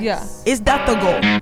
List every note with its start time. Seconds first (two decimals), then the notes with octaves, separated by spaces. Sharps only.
0.67 G3 C#4
1.22 G#2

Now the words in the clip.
Yeah. Is that the goal?